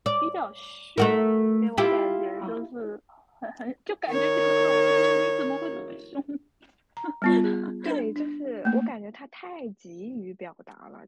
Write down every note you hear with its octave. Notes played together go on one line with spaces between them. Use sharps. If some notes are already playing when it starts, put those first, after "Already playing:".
D5
A3 F#4 A#4
E4 F4 G4
D#3 C#5
A#5
G3 B3 F4
G#4
D4
D4
A3 A#3